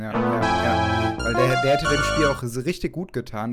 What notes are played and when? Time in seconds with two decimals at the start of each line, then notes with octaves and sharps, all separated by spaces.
0.14 A#2 A3 B3
0.41 F2 A2 E4 G5 G#5
1.18 B1 F6
1.35 F4 C#5
1.50 F5
1.85 G#1 D5 C#6 F6 F#6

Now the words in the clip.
Ja, ja, ja. ja, Weil der, der hätte dem Spiel auch richtig gut getan.